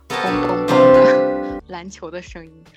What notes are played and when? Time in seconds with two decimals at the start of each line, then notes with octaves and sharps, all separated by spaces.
0.10 B3 A4 A#4 C#5 G5 A5
0.26 B2 D4
0.68 C3 F3 G3 D4 C5 F5
0.95 B4